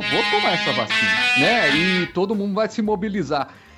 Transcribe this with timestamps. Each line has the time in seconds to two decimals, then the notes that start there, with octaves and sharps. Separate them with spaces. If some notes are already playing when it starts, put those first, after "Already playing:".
Already playing: G#3
0.91 A3
1.17 B3
1.44 A3
1.70 G#3